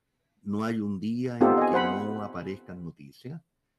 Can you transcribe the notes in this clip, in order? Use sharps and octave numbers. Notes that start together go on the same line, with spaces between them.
B3 C4 D#4 F4 G4 A4
D#5 G#5
C5 F#5 B5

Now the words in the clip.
No hay un día en que no aparezcan noticias